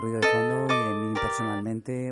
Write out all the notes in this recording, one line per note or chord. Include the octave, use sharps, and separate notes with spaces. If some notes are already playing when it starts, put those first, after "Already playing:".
Already playing: C6
A4 D#5
A4 D#5 D6
G4 A#4 D5